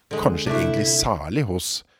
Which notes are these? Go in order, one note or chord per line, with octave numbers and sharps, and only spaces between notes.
D3 G#3
C3 A3 D4 E4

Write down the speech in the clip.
Kanskje egentlig særlig hos